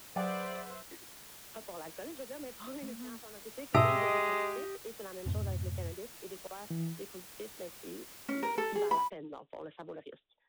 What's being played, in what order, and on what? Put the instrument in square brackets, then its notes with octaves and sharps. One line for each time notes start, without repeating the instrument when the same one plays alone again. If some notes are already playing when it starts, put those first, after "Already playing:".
[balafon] F#3 [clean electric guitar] G#4 F#5 [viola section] B4 C5 E5 [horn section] D5
[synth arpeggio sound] G#2 B2 [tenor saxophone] G#3 [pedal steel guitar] G4 D#5 [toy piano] E5 A5 E6
[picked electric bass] F2 G#2 B2
[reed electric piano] E3
[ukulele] C#4
A#4
A4
G#4
B5